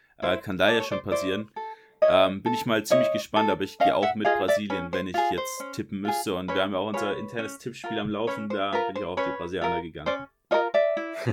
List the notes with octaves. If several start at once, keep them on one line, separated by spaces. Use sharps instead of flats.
E4 C5
A4 D5
C#5
C5 D5
E4 C5 D5
A4
E4 C#5 D#5
A4
E4 C#5 D#5
A4
C#4 D#5 F5
E5 F#5
F4 G#4 D#5 F5
D5 E5
C#4 B4
C5
F4 G#4
C5
C#4
F4 G#4
C#4 B4 C#5
F4 G#4 B4 C#5
C#4
F4 A#4
C#4 B4 C#5
C5
F4 A#4 B4
C5
C#4 B4 C#5
F4 A#4
C#4 C5 D5
F4 A#4 C#5 D#5
D5 E5
E4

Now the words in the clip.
äh, kann da ja schon passieren. Ähm, bin ich mal ziemlich gespannt, aber ich gehe auch mit Brasilien, wenn ich jetzt tippen müsste. Und wir haben ja auch unser internes Tippspiel am Laufen, da bin ich auch auf die Brasilianer gegangen.